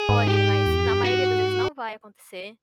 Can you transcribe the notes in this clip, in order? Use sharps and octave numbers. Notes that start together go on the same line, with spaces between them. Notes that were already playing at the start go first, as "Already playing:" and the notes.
Already playing: G#4
G#2
G4
E2
F2
F#2
G2
G#2 F#4